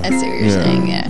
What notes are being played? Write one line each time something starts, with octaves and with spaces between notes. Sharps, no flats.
C4 F4 G#4 A#5 C7
C3 F#3 E4 F4 G4 B5